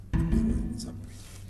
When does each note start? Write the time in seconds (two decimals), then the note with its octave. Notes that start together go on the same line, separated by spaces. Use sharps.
0.13 E3
0.32 A3
0.50 B3